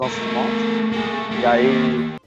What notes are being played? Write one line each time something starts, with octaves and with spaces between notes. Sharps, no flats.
A3 A#4
A#3 G#4
A3
A#3 G4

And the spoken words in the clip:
nossos moldes. E aí